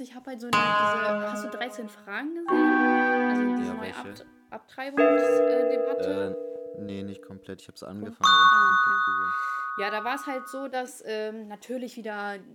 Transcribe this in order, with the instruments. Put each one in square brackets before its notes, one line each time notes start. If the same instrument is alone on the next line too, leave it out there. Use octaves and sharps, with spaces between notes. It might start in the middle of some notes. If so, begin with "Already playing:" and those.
[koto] G#3
[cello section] B3 [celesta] D#4 F#4 C#6 [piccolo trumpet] G5
[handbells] D4 A#4 B4 E5
[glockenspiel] C#6 D#6 F#6